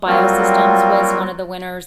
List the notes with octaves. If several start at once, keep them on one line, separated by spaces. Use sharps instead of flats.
F#3 G3 A#3 C4 F4 F#4